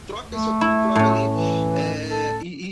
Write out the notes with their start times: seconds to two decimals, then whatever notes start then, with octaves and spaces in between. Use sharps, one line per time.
0.28 A3
0.61 E4
0.95 A2 C#4
1.31 E3
2.11 A4